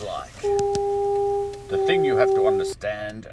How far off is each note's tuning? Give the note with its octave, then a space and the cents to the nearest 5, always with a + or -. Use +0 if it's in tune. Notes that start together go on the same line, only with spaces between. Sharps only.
G4 +45
G4 -20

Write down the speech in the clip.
like, "The thing you have to understand